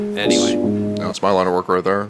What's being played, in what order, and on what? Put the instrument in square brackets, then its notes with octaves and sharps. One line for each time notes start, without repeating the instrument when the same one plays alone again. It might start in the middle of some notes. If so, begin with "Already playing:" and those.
Already playing: [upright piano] G#3
B3 D4 F4 G#4
G#2